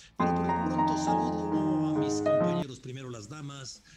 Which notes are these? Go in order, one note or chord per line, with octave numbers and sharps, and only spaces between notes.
F2 C6
A#5
D#3
A#5
F2 G#5
D#3
G#2
D#5
F3